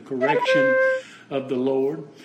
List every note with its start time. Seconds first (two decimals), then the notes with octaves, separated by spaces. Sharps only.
0.21 E5
0.28 A5
0.34 B4
0.40 B5
0.47 C5